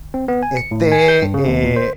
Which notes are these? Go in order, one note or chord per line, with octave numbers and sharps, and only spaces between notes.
C4
B3
G#5
C#7
A2
G#5
G6
G2
C#3
D#2
A#2
C5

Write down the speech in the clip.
este, eh,